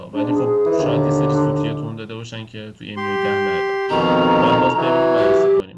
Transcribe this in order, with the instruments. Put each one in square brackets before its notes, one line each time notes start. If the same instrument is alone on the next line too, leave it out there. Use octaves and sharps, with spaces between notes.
[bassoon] G#2 [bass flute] D4
[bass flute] G#4
[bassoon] E3
[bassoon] D#2 [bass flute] D3
[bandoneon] G4 C6
[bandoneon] F2 B2 D#3 [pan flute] A#5
[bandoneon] E3 F#3
[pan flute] G4